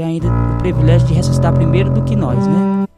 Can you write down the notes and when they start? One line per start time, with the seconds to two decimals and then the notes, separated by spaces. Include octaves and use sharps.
0.22 A#1
0.72 B1
1.13 F1
2.33 G3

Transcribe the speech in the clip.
ainda o privilégio de ressuscitar primeiro do que nós, né?